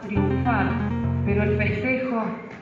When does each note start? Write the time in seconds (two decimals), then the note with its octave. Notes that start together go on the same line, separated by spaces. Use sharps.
0.16 F2 C3 D4
0.31 C4
0.45 C4
0.60 C4
0.70 A#3
0.80 G#3
0.91 A#3
1.03 F2 C3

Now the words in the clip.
triunfar, pero el festejo